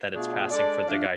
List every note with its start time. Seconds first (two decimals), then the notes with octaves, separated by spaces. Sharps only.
0.14 B2 A3 D4 F4 G#4
0.50 G#3 D4 A4 D5
0.87 F3 A3 D4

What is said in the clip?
that it's passing for the guy